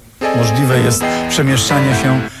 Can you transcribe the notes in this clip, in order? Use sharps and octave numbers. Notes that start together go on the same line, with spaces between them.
C4 G#4 A4 D5 D#5 G#5
G#3 A#3 B3 A4 E6
E2 B3 G#4 D#5 G5 C7
G#1 A2
G#1 D3 G3 D5 B5 B6
C#2 C3 A3 E4 F#5 G6